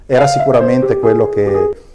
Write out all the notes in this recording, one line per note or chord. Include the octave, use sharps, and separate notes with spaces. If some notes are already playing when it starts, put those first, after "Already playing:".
F5
E5
C5
G4
G#4
G4
G#4